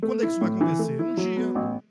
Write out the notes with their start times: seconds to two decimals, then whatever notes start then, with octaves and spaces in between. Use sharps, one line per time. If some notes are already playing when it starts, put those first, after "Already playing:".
0.03 A3
0.23 E4
0.41 A2
0.61 E3
0.79 A3
0.99 E4
1.17 F#3
1.37 B3
1.55 A1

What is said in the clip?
quando é que isso vai acontecer? Um dia,